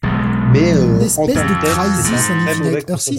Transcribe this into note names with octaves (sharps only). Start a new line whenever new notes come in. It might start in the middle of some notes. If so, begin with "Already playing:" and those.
B1 B2 G#3
F2
G#2